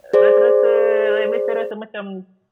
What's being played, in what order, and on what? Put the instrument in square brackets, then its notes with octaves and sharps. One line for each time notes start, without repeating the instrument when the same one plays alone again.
[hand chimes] G#4 C5 D5